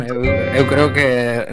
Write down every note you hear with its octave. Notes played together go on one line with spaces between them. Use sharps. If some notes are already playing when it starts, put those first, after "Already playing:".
E2 G2 C4 F4 G4 C#5 C7 D7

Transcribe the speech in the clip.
Eu, eu creo que